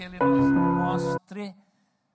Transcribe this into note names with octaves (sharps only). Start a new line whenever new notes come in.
C#3 B4
C#2
F3